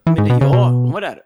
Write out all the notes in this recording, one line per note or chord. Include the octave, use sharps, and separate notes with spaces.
E3
G#2
B2
C#3
B2